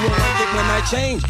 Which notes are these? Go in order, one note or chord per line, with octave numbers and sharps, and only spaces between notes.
F#3
B3
G4
G3
F3